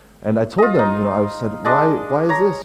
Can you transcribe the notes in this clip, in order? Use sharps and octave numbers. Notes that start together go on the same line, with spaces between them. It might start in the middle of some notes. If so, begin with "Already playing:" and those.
F4 D#5
D#4
G#3 D4 D#5 A5
C#5 A#5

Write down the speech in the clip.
And I told them, you know, I said, why, why is this?